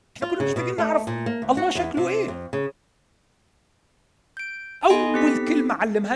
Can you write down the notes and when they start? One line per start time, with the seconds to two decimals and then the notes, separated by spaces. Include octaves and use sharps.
0.22 F4
0.40 C#3
0.56 B2
0.78 A3
1.07 A#2
1.26 A#3
1.42 D2
1.57 F#4
1.75 E2
1.97 C3
2.28 F2
2.53 C#3
4.37 G6 D7
4.90 B3 D#4 A4 D#5 G#5 C6
5.14 C4 G4 B6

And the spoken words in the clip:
إحنا كنا محتاجين نعرف الله شكله إيه. أول كلمة علمها